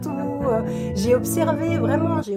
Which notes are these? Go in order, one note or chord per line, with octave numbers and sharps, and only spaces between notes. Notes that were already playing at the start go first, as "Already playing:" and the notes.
Already playing: A#2 F#3 B3
E5
B4
E2 C#3 F3 A3 B4
A4
A2 F3 A3 C#4 E4 A#4
C#5
D5
G#2 E3 A3 C#4 E4 D5
D#5
E5